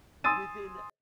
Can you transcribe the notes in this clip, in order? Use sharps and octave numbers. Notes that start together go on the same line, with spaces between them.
G#5 C6 D#6 E6 A6 D#7